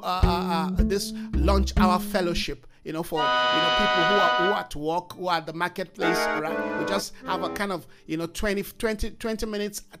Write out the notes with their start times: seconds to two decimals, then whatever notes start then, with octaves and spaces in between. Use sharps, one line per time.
0.23 F#3
0.79 A3
1.33 C2
1.77 G#3
3.17 D#5 F#5 B5
6.02 A3 D#4 G#4 A#4 F#5
6.47 G#2 A3 D4 B4
7.22 E2 C4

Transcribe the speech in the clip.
uh, uh, this lunch hour fellowship. You know, for you know people who are who are at work, who are at the marketplace. All right, we just have a kind of you know 20, 20, 20 minutes,